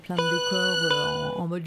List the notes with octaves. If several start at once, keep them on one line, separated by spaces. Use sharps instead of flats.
B4 F#6
B4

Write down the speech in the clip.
plein de décors euh, en, mode